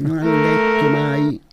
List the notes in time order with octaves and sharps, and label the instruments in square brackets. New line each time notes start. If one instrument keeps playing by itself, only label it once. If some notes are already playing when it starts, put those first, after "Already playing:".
[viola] A3 A#4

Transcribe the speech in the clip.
non ha letto mai